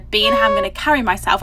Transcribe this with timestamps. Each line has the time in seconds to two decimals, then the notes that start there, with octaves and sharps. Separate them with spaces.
0.23 C#5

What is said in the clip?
be and how I'm going to carry myself.